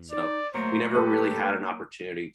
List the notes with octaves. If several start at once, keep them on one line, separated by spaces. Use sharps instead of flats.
D#4 D5
F#3 A3 A#3 C5 C#5
G4 A4 B4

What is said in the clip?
Mm. So we never really had an opportunity